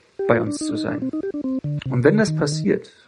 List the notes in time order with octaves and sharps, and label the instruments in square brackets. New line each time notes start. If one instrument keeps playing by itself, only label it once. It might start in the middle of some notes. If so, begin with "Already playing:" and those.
[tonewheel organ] G4
F4
D4
D#4
D4
D#4
D4
C4
D#4
G4
D4
C4
D3
C3
D3
D#3
D3
D#3